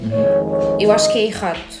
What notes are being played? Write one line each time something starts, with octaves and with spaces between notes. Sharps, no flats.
F2 D#3 G#3 C#5
C#5
D#5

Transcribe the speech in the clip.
Uhum. Eu acho que é errado.